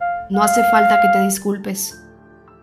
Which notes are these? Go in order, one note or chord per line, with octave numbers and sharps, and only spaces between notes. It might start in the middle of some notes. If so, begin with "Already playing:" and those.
Already playing: F5
F5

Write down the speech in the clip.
No hace falta que te disculpes.